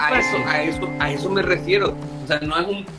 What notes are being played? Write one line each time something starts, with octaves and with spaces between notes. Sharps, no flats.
D3 C4 G#4 A5 C6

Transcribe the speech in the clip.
fácil. Eso, a, eso, a eso me refiero. O sea, no es un